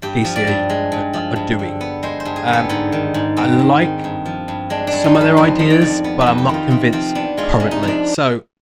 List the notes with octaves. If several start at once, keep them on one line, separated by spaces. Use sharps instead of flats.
G2 G4
F3
D5
G2
G#3
G2
F3
G2
D3
B3
G#3 C5
C5
G2
G#4
D3
B3
G#2 B3
D#3
G#2
B3 C4
G#2
D#3
G2
F3
G2
G#3 D4
D4
G2
D#4
F3
B4
F2 C5
D#3
D5
F2
B3
B4
F2
G4
D#3 F4
C3 C4
F3 C4
B3 D4
G#3 F4
C3
D#4
F3 D4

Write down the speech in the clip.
DC are, are, are doing. Um, I like some of their ideas, but I'm not convinced currently. So